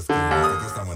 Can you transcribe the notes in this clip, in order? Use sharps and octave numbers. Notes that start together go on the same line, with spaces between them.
D3
D#2
D#6